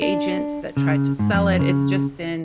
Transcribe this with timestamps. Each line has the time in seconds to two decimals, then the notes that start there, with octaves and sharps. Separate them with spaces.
0.02 D4
0.77 C#3
1.19 G#2
1.34 F2
1.59 C#3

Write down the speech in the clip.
agents that tried to sell it. It's just been